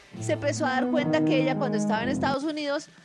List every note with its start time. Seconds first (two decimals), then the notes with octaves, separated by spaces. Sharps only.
0.13 A2
0.59 B3
0.98 D#3
1.53 G#3
2.01 F1